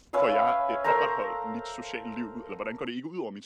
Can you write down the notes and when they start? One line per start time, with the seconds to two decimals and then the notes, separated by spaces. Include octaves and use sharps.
0.13 C#4 B4 E5 F5
0.84 A4 A#4 C5 A#5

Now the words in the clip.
får jeg øh, opretholdt mit sociale liv, eller hvordan går det ikke ud over mit